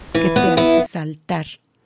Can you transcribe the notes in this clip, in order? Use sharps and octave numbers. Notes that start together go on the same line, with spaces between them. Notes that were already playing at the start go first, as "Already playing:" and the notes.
E3
B3
B3 E4